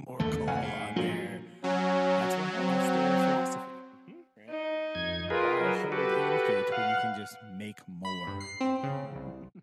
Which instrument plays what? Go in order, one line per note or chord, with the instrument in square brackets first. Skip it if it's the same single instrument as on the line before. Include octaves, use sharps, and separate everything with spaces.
[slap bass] D#2 D3 A3 [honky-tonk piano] A4
[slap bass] F1 F2 [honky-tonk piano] F5 F#5 G#5
[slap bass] G#2
[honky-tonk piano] A#2 F#3 [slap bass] F3
[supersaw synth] F#3 [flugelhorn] C#4
[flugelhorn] C4
[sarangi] D#4
[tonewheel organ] F2 G#6
[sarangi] F4 [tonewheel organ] G#4 A#4 B4
[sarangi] F#3
[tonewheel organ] F#4 G4 A4 [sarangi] B4
[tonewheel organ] F5 [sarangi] F#5
[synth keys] B5
G2
C7
C4
C#3
C2